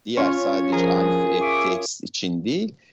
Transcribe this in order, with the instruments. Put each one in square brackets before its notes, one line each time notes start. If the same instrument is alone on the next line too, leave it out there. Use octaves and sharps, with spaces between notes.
[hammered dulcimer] C#4 F4 [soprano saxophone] C#5 [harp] C6 F6
[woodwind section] F3 [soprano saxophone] G#4 [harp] A#4 A#5
[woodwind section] E5 C#6 D6